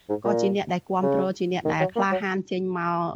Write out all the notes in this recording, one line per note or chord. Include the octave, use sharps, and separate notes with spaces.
G#2
A#2
C#3
D#3
F#3
A#3
F#3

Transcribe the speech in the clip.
ក៏ជាអ្នកដែលគ្រប់គ្រងជាអ្នកដែលក្លាហានចេញមក